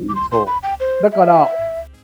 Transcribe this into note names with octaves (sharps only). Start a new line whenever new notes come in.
D6
C6
C6
B5
G5
C5
E5